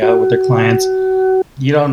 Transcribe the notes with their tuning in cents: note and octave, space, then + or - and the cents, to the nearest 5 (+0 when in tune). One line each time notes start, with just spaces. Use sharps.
F#4 +30